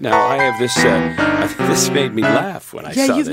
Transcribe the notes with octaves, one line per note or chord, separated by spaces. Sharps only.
B4 F#5 A5 A#5 C#6
G5 B5 G6 C7
D#2 E3 B3 A#6 B6
G1 D4 D#4 F6
C3 F#3 G4
C#3 D4 E5 F#6 B6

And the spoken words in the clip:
Now, I have this, uh, this made me laugh when I said Yeah, saw you've this.